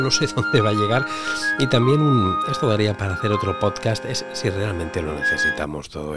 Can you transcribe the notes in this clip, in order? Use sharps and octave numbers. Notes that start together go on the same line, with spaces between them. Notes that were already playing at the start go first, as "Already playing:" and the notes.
Already playing: G#2 G#3 D#4 F6
F6
D#6
D#6
F6
D#6
F6
G#6
F6
D#6
C6
D#6
C3 F3 G#3 F4 G#4
F6
D#6
C6
D#6
D#3 G#3 C4 F4
G#6
G#6